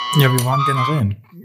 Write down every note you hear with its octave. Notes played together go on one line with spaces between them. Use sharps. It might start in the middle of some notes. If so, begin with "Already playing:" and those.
Already playing: B5 C#6
D6
C#6 D#6
C6 D6